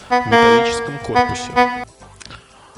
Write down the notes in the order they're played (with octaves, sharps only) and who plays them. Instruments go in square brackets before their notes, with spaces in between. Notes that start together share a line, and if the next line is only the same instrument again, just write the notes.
[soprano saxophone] B3
A#3
B3
B3